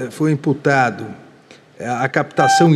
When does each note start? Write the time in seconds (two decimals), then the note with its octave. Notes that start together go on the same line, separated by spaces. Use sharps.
2.38 G5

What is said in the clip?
foi imputado a captação